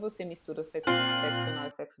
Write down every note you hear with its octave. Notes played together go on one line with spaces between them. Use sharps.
A#2 C4 F4 F#6